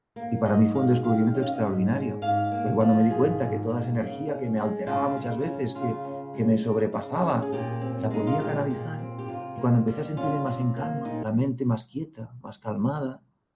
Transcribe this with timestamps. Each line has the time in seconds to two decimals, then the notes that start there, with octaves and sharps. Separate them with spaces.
0.16 A#3
0.46 G#2 D#5
0.75 G#3 F5
1.04 D#3 F5
1.34 C#4 D#5
1.42 F5
1.52 D#5
1.64 G#2
1.93 G#3
2.22 G#2 F5
2.51 A#3
2.80 F3
3.10 G#2 G#4
3.40 G#2
3.70 A#3
3.99 C#3
4.28 C#4
4.57 G#3
4.87 C#3 F4
5.17 C#3
5.46 C#4
5.75 C#3 F4
6.04 C#4
6.34 G#3
6.63 C#3
6.93 C#3
7.22 C#4
7.42 G#4
7.52 A#2 G4
7.81 C4
8.10 G#3 D#4
8.27 F4
8.39 A#2 G4
8.70 A#2
8.99 C4
9.19 G4
9.28 C3 F4
9.58 A#3
9.87 G3
10.17 C#4 F4
10.47 C3
10.76 A#3
11.05 A#2 D#4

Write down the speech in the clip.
Y para mí fue un descubrimiento extraordinario. Porque cuando me di cuenta que toda esa energía que me alteraba muchas veces, que, que me sobrepasaba, la podía canalizar. Y cuando empecé a sentirme más en calma, la mente más quieta, más calmada,